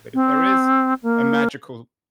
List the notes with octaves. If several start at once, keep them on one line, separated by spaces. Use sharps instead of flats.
C4
A#3